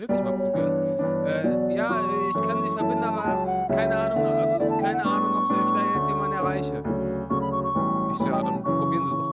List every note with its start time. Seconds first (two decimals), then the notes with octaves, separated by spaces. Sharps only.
0.09 B1 B2 G3 D5
0.24 C#5
0.39 C#5
0.53 G2 E3 B3 D4
0.99 G2 E3 B3 D4
1.43 E2 B2 F#3 D5
1.89 E2 B2 F#3 C#6
2.35 F#2 E3 A3 E4
2.78 F#2 E3 A3 E4 A5
3.18 B5
3.24 C#2 C#3 F#3 A5
3.46 F#5
3.69 C#2 C#3 F#3 E5
4.14 E2 D3 A3 E4
4.59 E2 D3 A3 E4 D5
4.70 A5
4.81 G5
4.93 F#5
5.04 A2 G3 B3 D4 C#6
5.49 A2 G3 B3 D4
5.94 D2 D3 A3 C#4
6.39 D2 D3 A3 C#4
6.84 D2 C#3 F#3
7.30 D2 C#3 F#3 C#6
7.41 B5
7.52 C#6
7.64 C#6
7.75 B1 A2 E3 G3 C#4
8.19 B1 A2 E3 G3 C#4 B5
8.31 G5
8.42 A5
8.64 F#2 C#3 E3 C#6
9.10 C#3 E3